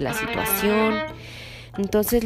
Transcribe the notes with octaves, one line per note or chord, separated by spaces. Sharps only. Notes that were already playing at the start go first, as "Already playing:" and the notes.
A#3
A3
A#3
A3
G3
A3
A#3
D4
D#4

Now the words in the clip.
la situación. Entonces